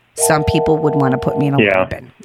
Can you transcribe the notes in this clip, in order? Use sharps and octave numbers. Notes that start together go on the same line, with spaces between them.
A#4 D#5 E5 F#5 G5 A5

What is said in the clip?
Some people would want to put me in a Yeah. weapon.